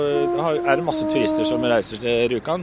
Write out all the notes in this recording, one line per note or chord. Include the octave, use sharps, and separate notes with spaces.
F4
F4
D#4